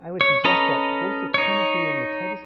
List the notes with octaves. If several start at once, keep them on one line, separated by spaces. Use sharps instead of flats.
C#5
C#4 A4 B4 D#5 A#5
D#4 C#5